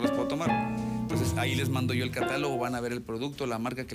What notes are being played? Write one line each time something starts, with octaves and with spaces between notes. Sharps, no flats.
C#4 D5
B1 A3 A#3 C#5 G#5 A5
G#2 D#3 E3
F4 C5 F5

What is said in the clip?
las puedo tomar. Entonces ahí les mando yo el catálogo, van a ver el producto, la marca que